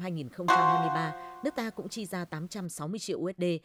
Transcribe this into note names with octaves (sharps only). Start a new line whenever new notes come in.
F3 F#4 C5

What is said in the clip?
2023, nước ta cũng chi ra 860 triệu USD